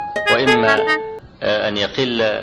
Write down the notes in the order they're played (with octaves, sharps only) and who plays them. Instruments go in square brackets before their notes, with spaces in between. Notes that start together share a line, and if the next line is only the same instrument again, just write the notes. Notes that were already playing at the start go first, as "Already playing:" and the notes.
Already playing: [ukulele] G#5
D#5
[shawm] G#4
[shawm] G#4 [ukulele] A4
[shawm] C#4
[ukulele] A4
[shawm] D#4